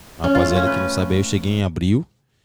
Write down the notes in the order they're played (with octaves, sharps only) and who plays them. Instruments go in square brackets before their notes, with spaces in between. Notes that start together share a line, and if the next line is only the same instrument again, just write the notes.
[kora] C#4
F4
A3
C#4
B4